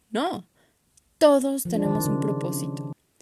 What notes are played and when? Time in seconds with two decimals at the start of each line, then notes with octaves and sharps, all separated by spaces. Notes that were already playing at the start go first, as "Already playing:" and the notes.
1.65 F3
1.75 D4
1.85 D#3
1.95 C3
2.05 C#3